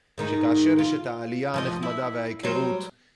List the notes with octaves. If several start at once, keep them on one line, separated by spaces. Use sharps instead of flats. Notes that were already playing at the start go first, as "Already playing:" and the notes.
G#2 D#3 D#4
F4
F3 C#5 D#5
E4
F#3 G3 C5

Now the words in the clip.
שכאשר יש את העלייה הנחמדה וההיכרות